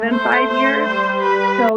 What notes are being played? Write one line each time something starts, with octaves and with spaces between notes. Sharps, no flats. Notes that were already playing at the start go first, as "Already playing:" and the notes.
Already playing: A3
C5
C5
G3 C5
B4